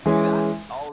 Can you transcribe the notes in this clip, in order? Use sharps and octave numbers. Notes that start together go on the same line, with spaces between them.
E3 G#3 C#4